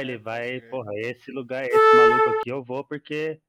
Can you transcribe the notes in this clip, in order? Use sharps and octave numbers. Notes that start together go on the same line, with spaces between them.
A4